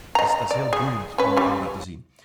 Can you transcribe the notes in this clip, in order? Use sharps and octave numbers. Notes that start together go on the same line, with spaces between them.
D#5 A#5
D5
G#4
C#4 B4
G3 C#4